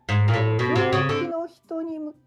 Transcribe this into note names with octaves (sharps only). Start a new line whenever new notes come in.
G#2
A#2
A2
B2
C3
C#3
D3